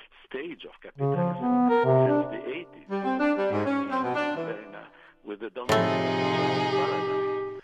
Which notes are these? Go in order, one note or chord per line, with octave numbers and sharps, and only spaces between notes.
C#3
F3
B3
A#4
C3
D4
G3
C4
D4
G3
G#2
C#4
C4
B2
D4
E3
A2 C3 F3 A3 D#4 G#4
G4